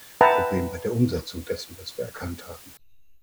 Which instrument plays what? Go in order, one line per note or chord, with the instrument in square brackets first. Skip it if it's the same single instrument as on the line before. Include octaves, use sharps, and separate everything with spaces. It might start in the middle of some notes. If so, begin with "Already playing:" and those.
[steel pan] B4 E5 F#5 G5 A5 A#5